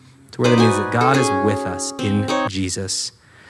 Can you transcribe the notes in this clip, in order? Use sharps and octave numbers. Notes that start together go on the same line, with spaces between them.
D#4 B4 C5 D5
F#4 B4 G#5
A4
C#4 G#4
C4
C4 D#4 C#5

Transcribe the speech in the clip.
It's where that means that God is with us in Jesus.